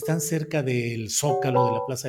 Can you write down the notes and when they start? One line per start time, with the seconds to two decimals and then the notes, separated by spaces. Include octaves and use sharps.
0.02 A4
1.28 G4 C#5 F#5
1.54 B4 C#5 G5 A5 B5